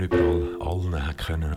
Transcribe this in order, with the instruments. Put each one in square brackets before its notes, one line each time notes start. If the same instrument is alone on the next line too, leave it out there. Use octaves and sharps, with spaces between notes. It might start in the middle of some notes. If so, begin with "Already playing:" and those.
[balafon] C4 F4 A4 C#5